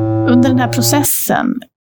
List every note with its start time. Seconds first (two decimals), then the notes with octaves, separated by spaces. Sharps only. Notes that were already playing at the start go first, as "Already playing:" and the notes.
Already playing: A2
0.45 A2
0.52 A#2